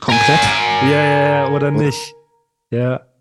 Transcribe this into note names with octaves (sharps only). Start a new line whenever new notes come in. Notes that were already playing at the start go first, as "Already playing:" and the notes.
A#4 G#5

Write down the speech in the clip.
komplett? ja, ja, ja, oder nicht. Ja.